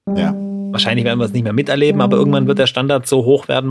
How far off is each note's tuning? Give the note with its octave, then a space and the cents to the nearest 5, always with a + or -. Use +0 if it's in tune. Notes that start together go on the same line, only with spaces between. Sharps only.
G3 +20
G3 +30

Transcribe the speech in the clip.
Ja. Wahrscheinlich werden wir es nicht mehr miterleben, aber irgendwann wird der Standard so hoch werden